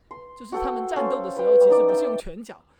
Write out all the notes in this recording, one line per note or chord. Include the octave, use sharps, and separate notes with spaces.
C6
F#4 A4 G5
C#4 A4 C5 F5
B4 G5
C#4 D#4 D5
D5 E5 G5